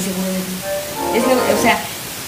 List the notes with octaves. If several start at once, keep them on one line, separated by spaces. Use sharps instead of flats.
D5 G5
D#2
D#2 F3 C#4 A#4 A5
C4 C#4 D#4 A4 C5
G2 G#3 A#4 D#5 F5
D2 A#2 C4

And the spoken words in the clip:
seguro de vida. o sea,